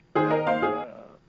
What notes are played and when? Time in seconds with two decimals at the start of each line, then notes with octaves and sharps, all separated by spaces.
0.15 D#3 G#4 C5
0.30 A#4 D#5
0.46 A#3 C5 F5
0.62 G#4